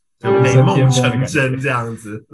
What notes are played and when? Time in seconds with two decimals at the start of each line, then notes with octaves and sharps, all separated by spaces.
0.24 G3 C#4
0.56 C4
0.87 B3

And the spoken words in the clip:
就美梦成真这样子。